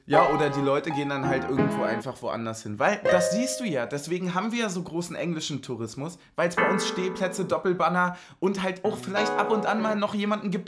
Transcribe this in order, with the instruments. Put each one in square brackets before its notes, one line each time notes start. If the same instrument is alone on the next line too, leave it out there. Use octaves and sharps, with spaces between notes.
[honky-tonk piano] G#4 C#5 G5 B5 B6
G#5
E2 F4 G5
A2 E3 G#3
[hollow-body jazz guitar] C5 C#5 D#5
[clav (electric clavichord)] G3 A3 B3 G#4 A4
[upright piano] B2
[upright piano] D#3 B3 [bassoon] G#4 [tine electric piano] B4 C#5 F#5
[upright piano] D3 F#3 G3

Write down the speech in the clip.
Ja, oder die Leute gehen dann halt irgendwo einfach woanders hin. Weil, das siehst du ja, deswegen haben wir ja so großen englischen Tourismus, weil es bei uns Stehplätze, Doppelbanner und halt auch vielleicht ab und an mal noch jemanden gibt,